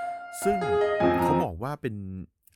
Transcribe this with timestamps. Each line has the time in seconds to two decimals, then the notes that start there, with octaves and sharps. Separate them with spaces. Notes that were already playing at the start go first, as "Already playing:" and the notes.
Already playing: F5
0.42 F5
0.61 G#4
0.81 D#5
1.00 F2 F3 C4 G#5
1.19 A#5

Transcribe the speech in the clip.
ซึ่งเขาบอกว่าเป็น